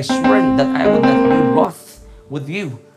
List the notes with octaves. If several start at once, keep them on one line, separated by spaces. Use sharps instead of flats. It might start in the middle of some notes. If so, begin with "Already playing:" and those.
C4
C4
G#3
A#3
C4
A#3
A#3
C4
A#3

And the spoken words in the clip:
sworn that I would not be wroth with you,